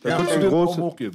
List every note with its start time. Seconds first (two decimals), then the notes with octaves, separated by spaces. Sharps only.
0.10 F5
0.19 F4
0.27 D5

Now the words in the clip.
Dann Ja. könntest du den große- Raum hochgeben.